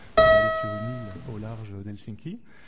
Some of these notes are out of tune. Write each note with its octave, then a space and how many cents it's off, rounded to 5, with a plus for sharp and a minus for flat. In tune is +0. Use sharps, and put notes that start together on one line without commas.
E5 -45